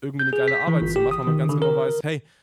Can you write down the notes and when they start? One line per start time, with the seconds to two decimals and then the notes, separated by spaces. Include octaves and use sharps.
0.19 G6
0.33 G#4
0.48 B6
0.68 E3
0.82 G1
0.96 G4
1.11 D#6
1.27 D#3
1.49 D3
1.62 A#4